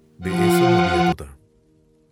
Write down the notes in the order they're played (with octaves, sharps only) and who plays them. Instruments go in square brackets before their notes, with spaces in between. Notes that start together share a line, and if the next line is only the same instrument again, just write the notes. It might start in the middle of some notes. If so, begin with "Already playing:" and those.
[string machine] F3 F4 F#5